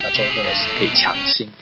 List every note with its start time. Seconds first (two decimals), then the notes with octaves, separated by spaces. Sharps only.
0.01 G4
0.15 C3
0.30 G#4
0.44 G2
0.61 A2
0.76 B2
0.96 G5
1.15 C#4